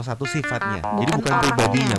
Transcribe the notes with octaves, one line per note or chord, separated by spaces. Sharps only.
F4
D4
G3
G#2
F3
G2
G#4